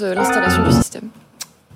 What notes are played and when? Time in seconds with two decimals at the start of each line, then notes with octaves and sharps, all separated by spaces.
0.17 C4 A#4 F#5
0.29 D#6 F#6 A6
0.45 F2 F#3 A4 F6
0.64 C2 A#2 C#3 E3